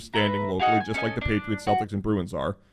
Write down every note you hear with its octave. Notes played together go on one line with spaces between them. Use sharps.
B4 E5 A#5
D#4 F#4 G#4 F5
G#5
C#4 A4 D#5 G#5
D4
F#4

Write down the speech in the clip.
standing locally, just like the Patriots, Celtics, and Bruins are.